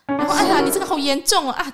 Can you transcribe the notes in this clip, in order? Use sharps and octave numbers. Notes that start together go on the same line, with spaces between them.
C#4
D4
D4
C#4 E4
E4 G4
F#4 A#4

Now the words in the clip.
然后，哎呀，你这个好严重啊！